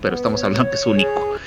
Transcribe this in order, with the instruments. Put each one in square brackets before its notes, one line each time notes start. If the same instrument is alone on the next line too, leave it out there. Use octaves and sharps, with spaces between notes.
[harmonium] B3
C#5
C#5
G#4